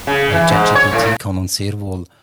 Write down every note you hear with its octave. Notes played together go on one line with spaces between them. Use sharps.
C#3
E3
G#2
C#5
A2